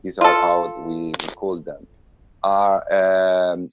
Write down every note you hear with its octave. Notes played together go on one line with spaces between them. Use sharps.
F4 A4